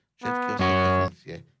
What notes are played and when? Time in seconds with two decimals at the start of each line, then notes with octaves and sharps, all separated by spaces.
0.23 B3
0.59 F#2 F#4 C#5